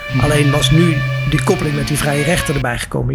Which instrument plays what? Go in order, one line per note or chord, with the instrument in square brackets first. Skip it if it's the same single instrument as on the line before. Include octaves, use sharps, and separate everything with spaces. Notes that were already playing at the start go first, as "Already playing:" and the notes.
Already playing: [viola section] D5
[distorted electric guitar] C3
A#2
A2
A#2
A2
[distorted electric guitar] A#2 [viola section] C#5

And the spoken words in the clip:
Hm. Alleen was nu die koppeling met die vrije rechten erbij gekomen.